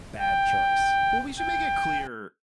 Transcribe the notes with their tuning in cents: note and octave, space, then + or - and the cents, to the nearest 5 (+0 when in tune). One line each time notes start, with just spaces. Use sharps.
G5 +10
G5 +20